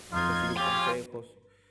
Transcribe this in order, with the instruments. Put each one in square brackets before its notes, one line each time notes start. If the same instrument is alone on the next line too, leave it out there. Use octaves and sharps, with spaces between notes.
[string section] F2 C6 G#6 [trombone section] D#4 F4
[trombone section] C#3 C#4 G4 [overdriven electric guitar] F4